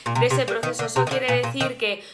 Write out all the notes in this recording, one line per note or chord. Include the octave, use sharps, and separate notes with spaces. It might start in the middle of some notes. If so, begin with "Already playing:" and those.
A#2
C3
C3
G3
D#3
D3
C3
D#3
D3
A#2
A#2
D#3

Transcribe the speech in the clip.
de ese proceso. Eso quiere decir que,